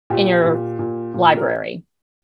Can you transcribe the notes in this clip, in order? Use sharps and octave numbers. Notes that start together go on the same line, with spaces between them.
A#2 G4
A#2
A#2
A#2
A#4